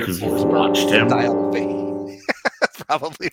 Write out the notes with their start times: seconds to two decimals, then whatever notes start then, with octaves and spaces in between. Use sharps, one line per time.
0.23 F2 G#2 F#3 D4 G4